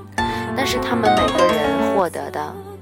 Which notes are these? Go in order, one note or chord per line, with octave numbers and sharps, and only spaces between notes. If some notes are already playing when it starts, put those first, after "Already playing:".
A#2 A5
A#2
A3
F#4
C4
A#2
D#4 F#5
C4 D#5
C#5
D#4 C5
A3 C#5
C#4
A3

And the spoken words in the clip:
但是他们每个人获得的，